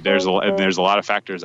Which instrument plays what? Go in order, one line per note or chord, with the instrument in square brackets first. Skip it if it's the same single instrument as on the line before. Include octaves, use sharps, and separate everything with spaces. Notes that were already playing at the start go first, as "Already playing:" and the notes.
[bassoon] C#4
G3